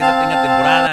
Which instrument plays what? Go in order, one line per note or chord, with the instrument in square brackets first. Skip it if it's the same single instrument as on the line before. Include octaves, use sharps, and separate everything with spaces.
[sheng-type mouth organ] C4 F5 A5
C4
C4
C4
C4